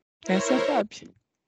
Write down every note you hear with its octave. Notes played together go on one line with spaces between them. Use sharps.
E4 A#4 C5 C#5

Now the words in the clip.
Essa é a Fábio.